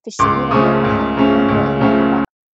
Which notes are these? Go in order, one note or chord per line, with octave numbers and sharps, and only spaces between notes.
C#2 C6 D6
C#3 F3 A3 C#4 C#6 D#6
C#2
C#3 F3 A3 C#4
C#2
C#3 F3 A3 C#4